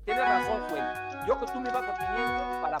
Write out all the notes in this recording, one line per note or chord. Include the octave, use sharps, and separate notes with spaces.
F#4 C#6
G#5
B3 B5
B3
D#4
F#4 G#5
F#4
C#4
C#4
F#4
F#4
F#4 F#5
F#4 G#5
B3 C#6
B3
F#4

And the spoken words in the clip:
Tienes razón, Joel. Yo que tú me iba por 500 para